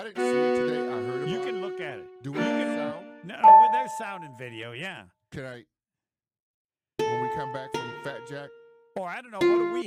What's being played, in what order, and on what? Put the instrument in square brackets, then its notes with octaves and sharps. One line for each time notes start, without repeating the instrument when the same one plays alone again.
[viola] B3 F#4
F#4
A#3 D4
[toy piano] D#5 A5
[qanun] A4
A#4
F4